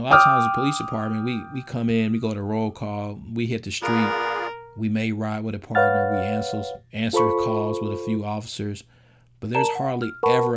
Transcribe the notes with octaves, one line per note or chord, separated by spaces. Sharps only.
G5 D6 D#6 F6
B3 F4 G#4 A#4 D5
B4 C#5 F5 F#5 F6 A6
F4 A4 C5 B5 C#6
A#4 D5 A5 A#5 E7
F#5
F6
A#4 B4 F#5 A5 B5 C#6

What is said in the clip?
a lot of times the police department, we we come in, we go to roll call, we hit the street, we may ride with a partner, we answer answer calls with a few officers, but there's hardly ever